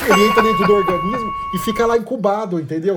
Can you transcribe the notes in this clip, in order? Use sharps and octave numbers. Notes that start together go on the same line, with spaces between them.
C#6 C#7 F7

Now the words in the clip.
entra dentro do organismo e fica lá incubado, entendeu?